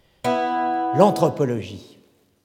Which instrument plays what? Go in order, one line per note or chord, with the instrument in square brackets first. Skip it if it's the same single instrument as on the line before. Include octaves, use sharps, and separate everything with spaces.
[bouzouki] B3 E4